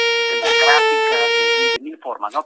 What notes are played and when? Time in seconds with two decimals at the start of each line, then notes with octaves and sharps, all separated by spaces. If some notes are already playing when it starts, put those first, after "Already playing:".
Already playing: A#4
0.44 A#4
0.78 A4
1.12 A#4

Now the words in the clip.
democráticas, en fin, de mil formas, ¿no?